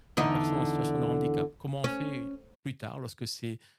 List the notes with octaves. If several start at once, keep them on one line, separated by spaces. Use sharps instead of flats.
E2 D3 D#4
C#4